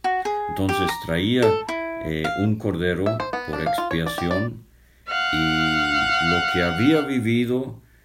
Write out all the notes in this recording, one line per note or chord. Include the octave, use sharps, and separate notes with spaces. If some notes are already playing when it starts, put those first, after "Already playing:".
F#4
G#4
G4
A#5
A4
E4
F5
E5
C5
B3
D4
F5
F4
C#5
D5
G4
D5
F5 F#5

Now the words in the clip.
Entonces traía eh, un cordero por expiación y lo que había vivido